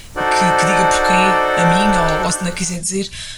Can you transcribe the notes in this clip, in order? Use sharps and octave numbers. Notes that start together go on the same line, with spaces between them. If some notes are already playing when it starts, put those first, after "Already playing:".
D4 D#4 F#4 A4 C5 D5